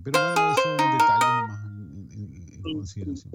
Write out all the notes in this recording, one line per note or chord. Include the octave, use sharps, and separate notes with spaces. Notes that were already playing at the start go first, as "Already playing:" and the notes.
C5 F5
G#4
C5
D#4
A#4
D#5